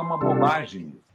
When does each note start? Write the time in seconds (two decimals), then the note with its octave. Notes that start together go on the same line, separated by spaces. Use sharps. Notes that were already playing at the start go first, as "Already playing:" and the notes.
Already playing: C5 C6
0.21 C3 G3 D4 F4 A4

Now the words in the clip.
uma bobagem